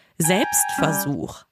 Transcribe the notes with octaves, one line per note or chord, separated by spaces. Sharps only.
G5 G#5 A#5
G3 C#4